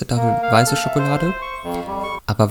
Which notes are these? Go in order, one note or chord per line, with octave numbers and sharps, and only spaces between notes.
A#3
F5
A4
E5
C5
C#6
F2
G3
C#6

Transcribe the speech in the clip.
eine Tafel weiße Schokolade. Aber